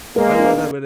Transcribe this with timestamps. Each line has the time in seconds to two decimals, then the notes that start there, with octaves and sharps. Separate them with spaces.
0.16 G#3 A#3 A#4
0.39 D4